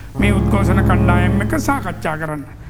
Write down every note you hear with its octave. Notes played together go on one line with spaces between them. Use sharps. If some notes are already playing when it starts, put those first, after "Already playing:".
C#2 A2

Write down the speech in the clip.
මේ උද්ගෝසන කණ්ඩායම් එක සාකච්ඡා කරන්න.